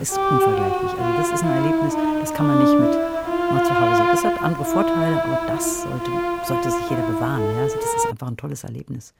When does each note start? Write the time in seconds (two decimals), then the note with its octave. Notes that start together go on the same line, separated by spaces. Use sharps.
0.11 G4
0.56 F#4
1.01 F4
1.46 E4
1.92 D#4
2.37 D4
2.83 E4
3.28 F4
4.64 E4
5.55 F4
6.00 F4
6.46 F4
6.90 E4
7.37 A4
7.81 A#4